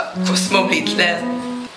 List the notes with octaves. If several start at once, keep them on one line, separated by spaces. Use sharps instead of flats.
F#3
B3
G#3
B3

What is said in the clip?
ko smo bili tle,